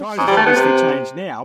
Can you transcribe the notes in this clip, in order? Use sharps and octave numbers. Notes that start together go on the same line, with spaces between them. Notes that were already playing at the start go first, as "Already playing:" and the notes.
G#2
G3
A3
B3
C3